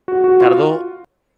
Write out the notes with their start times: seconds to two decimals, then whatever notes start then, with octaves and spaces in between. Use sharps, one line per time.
0.08 F#4
0.24 F#4
0.41 F4